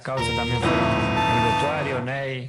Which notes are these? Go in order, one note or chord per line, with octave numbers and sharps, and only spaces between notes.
D#2 A#2 A#4 A#5
G1 F2 D#4 E4
A5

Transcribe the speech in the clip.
causas también fueron el vestuario, Ney,